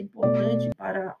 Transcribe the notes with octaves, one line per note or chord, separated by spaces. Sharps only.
B2 A3 D5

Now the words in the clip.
importante para